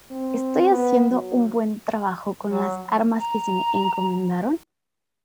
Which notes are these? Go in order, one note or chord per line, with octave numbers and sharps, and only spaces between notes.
C4
B3
F#3
F#3
A#5